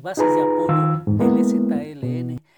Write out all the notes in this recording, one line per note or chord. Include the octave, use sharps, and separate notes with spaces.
D#4 F4 G#4 B4 A#5
D#3 F3 F4 F5 E6
E2 G#2
G#3 A#3 B3 E4
B2